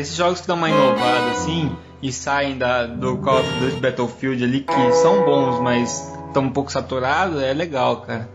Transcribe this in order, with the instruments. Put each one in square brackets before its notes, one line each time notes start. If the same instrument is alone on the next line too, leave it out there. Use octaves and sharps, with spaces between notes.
[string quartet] G#3 C#4 C5
D#4 B4 F#5 B5
F2
[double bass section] F#2 D3 G3
[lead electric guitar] E2 C3 [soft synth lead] A4 [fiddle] A#4 F6
[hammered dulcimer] C#3 E3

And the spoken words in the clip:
Esses jogos que dão uma inovada assim e saem da, do Call of Duty Battlefield ali, que são bons, mas estão um pouco saturados, é legal, cara.